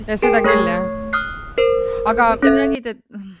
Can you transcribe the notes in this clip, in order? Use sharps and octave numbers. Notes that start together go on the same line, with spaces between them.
G#4 A#4 G5 G#5
A3 C#5 C#6 G#6 C7
D#6 F6 F#6 C7
A#4 C5
C#4 A4 E5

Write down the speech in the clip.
Seda küll jah. aga. kui sa räägid, et